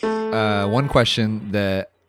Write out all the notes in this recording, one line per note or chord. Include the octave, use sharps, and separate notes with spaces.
A3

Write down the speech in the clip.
uh, one question that